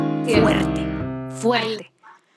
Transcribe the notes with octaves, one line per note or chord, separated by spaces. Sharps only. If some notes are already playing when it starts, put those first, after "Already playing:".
Already playing: D#3 G#3 C#4 F4
C2 C3 D#3
C3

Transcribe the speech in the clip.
fuerte, fuerte.